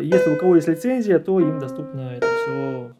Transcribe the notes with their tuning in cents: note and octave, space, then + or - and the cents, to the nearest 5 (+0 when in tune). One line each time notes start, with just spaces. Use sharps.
B4 +35
C4 +20
A#4 -15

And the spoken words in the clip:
Если у кого есть лицензия, то им доступно это все,